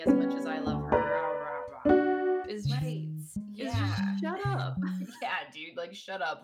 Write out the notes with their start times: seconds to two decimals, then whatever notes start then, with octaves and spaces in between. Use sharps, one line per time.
0.06 G3 B3 C#4
0.66 D2
0.92 B4 D5 A#5
1.85 D4 F#4
2.65 C#3
2.81 D#3
3.36 G#3
3.73 G#2
3.97 G3
4.45 C3
4.77 F#3